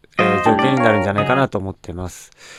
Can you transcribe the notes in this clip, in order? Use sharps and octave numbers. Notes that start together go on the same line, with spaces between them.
F#3 F#4 C5 D#5 F5
A2 G3 D4 G5 A5
C#4 D5
A#4 C#5 F5
C#3 F#3 G#4 D#5 D#6